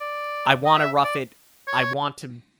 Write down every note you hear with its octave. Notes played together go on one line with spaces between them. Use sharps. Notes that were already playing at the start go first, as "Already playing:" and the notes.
Already playing: D5
D#5
E5
D5
C#5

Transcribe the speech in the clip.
"I want to rough it. I want to."